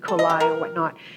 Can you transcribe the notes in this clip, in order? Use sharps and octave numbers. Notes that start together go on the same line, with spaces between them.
A4
D#5
G4
A#4